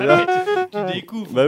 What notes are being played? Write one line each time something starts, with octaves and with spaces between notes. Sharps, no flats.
F4
F#4
G#4
F#4
G#3
F#3